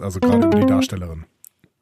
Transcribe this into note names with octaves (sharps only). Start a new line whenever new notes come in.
B3
A#3
E4
G#3
C4